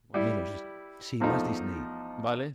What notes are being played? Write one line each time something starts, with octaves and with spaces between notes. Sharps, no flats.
G3 E4
E2 F3 A3 D#4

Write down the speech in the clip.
más Menos. Disney. Sí, más Disney. Vale,